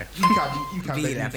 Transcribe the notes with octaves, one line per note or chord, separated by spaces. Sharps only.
C6